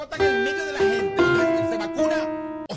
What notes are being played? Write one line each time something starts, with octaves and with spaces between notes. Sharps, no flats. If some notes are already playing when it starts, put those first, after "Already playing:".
G4
G4
G4
F4
E4
D#4